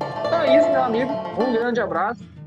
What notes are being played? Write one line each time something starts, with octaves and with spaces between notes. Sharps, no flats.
F3 D5
A3
D5
F3
C#4 E5
F3
A3
F3
A3
F3
D4 D5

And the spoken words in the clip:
Então é isso, meu amigo. Um grande abraço.